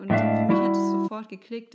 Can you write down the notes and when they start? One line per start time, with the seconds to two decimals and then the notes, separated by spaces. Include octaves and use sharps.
0.10 A2 G#3 D4 E5 F5
0.49 G3 E4 F#4